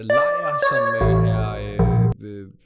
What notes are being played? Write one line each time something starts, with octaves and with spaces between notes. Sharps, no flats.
D5
C#5
A1
A#1